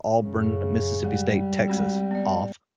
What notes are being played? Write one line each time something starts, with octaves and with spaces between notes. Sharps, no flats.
F#2 C#3
G3 G#3
G#3 C4 F#4
B3 D5